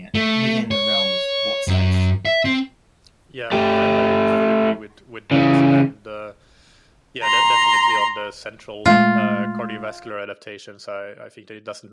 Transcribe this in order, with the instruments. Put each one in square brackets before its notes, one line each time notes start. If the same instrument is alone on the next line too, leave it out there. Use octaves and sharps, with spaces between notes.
[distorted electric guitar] A3
C#5
F#2
E5
C4
[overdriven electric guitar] A3 G4
C#3 E3
[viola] A#5 C6
[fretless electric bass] A#2 G#3 A3 [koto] F4